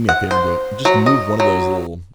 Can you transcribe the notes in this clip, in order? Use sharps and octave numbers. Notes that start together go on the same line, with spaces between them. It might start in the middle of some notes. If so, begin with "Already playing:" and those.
F#5
C5
F#3
D#5
F#3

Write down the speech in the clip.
me a favor and go, just move one of those little